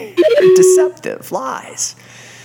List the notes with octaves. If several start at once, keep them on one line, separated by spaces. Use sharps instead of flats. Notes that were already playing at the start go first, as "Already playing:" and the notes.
F4
D#5
A#4
D5
F#4